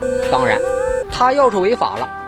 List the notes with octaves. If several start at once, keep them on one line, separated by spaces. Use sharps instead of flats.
B4 C5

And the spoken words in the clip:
当然，他要是违法了，